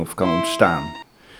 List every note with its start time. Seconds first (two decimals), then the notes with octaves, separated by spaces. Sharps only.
0.21 E4 C6
0.63 A#5